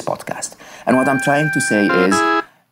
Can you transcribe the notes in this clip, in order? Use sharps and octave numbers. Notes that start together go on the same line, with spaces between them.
G5
C4 F4
E4 G#4